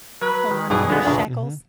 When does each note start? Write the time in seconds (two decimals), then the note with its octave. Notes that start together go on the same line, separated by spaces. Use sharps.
0.22 F#3 B4
0.51 D#3
0.70 B1 G2 B2 E3 G#4
0.90 D3 G#3 B3
1.05 A#1 E2 A#2 C#3 D4